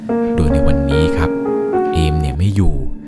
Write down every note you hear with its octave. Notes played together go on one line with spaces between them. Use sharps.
A#3
C#4
A#4
A#4
G#4
F#4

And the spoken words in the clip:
โดยในวันนี้ครับเอมเนี่ยไม่อยู่